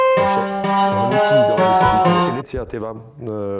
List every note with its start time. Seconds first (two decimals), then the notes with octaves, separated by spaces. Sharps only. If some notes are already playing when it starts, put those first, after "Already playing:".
Already playing: C5
0.17 G3
0.64 G3
1.11 G#3
1.57 F#3 C#5
1.81 F#3 B4
2.04 F3 C5